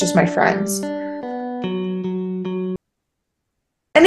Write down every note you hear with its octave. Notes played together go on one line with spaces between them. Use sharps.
D4
G3
D4
B3
F#3
F#3
F#3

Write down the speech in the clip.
just my friends. And